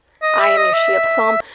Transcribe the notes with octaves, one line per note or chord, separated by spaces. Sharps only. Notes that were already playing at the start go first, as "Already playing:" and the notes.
D#5
E5
D#5
E5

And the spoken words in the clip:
I am your shield. Psalm